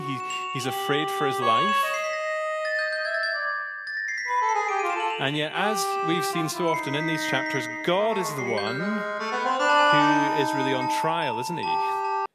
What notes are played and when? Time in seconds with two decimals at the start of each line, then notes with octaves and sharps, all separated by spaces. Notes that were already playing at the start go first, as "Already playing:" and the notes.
Already playing: F#4
0.20 E7
0.30 F7
0.41 F7
0.51 F7
0.60 G4 F#7
1.42 C#5 F#7
1.56 F7
1.69 E7
1.82 D#5 E7
1.94 C7
2.04 B6
2.13 A#6
2.65 A6
2.79 G6
2.93 G6
3.05 E5 G#6
3.14 A6
3.19 E5 G#6
3.33 D5
3.87 A6
3.97 A#6
4.08 C7
4.18 B6
4.28 B4 C7
4.42 A4
4.49 C7
4.55 G#4
4.69 G4 D7
4.79 D#7
4.83 F4
4.90 E7
4.96 A4 F#7
5.10 F7
5.51 G4
5.92 E7
6.33 F4
6.53 E4
6.68 C#7
6.74 D#4 C7
6.87 B6
7.00 B6
7.15 A#6
7.25 C7
7.35 B6
7.46 B6
7.55 C7
7.96 A#3
8.09 A3
8.23 G#3
8.37 G3 C7
8.47 C#7
8.58 G6
8.67 F6
8.78 G#3
9.19 A3
9.32 B3
9.45 C4
9.59 D4 B5
9.69 A5
9.79 G#5
9.90 A5
10.00 D#4 G#5
10.82 A5
11.22 A#5
11.63 G4 A5
12.04 A5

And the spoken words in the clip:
He, he's afraid for his life. And yet, as we've seen so often in these chapters, God is the one who is really on trial, isn't he?